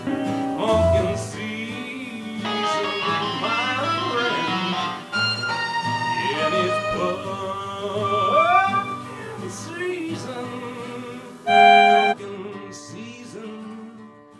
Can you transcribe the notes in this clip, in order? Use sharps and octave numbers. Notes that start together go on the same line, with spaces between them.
C#4 D#4 G4
F2 E4 E5
G#4
D#4
C#5
E3
C4
D4
E4
C4
F4
B3
F#3
F3
F6
A#5
D#5
D6
G#3 F5 G5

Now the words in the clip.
pumpkin season, my friend. Yeah, and it's pumpkin pumpkin season